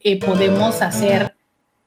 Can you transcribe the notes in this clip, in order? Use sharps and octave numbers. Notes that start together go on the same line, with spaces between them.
G3 A#4 D#5
G2 D4 C5
E3 F#3 A3
E2
F#3 A3
B2 D3 A#3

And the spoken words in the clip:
eh, podemos hacer